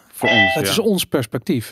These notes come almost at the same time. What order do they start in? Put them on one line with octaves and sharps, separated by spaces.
F5 E5 G#5 G5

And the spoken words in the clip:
voor ons. Het ja. is ons perspectief.